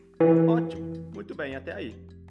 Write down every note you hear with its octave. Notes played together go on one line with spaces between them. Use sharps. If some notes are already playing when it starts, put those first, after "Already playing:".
E3